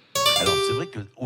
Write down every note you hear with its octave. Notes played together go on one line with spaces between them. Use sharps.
C#5
D5
F5
G4